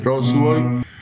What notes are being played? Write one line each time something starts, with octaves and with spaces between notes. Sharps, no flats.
B2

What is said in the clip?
rozvoj,